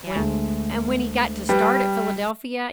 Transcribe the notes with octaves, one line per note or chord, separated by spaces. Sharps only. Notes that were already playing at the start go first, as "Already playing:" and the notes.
D2 G#3 A3
G3 B4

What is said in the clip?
Mm-hmm. Yeah. When, and when he got to start at Philadelphia,